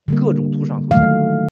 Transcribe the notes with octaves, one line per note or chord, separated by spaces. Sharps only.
D3 G3 A#3
D#3 F#3 A3 F5